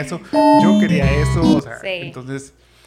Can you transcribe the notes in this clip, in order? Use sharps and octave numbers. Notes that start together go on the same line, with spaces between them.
D4 D#5 A5
G#3
F3
C2 C3
G3 B3 D#4